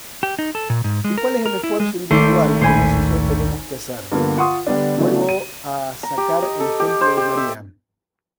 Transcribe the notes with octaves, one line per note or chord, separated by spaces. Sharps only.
G4
D#4
A4
A#2
G#2
G#3
A#4
A#4
E4
G#3
G#1 A3 C5 C6 D6
A#1 D#2 A2 C5 G#5 B5
G2 D3 F3 A#3 B3
F4 F#5 C6 C#6 D#6
D3 G3 B3 D4
C#3 E3 F#3 A3 B3 D4
D#7
A#5
G4
D#5
A4
G4
C5
G4
E5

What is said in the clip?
¿Y cuál es el esfuerzo individual que vos y yo tenemos que hacer? Vuelvo a sacar el ejemplo de María.